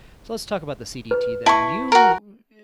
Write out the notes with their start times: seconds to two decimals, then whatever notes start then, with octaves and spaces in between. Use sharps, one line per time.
1.11 B4
1.46 E4 E5 A5 C#6
1.92 F#4 A#4